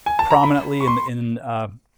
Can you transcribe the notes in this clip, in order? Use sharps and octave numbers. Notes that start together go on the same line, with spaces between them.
G#5
A5
A#5
B5
C#6
C6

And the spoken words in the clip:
prominently in in uh,